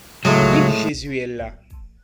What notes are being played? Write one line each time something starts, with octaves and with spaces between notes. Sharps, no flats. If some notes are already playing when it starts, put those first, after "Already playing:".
C#2 A2 F#3 G#3